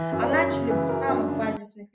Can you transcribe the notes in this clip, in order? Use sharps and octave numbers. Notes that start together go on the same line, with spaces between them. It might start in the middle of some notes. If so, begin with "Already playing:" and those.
Already playing: E3
F#2
D5
F#2 C#5
C#3
E3 B4
F#2 A#4
F#2 D4
C#3 D4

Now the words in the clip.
А начали бы с самых базисных